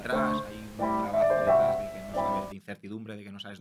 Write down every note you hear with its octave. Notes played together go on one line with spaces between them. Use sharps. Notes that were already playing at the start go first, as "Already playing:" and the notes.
D2 D3 A3 C5
A2 G3 C4 E4 D5
E5
D5
C5
D5
C2 C3 G3 C4 F#4 E5
G2 F#3 C4 E4 D5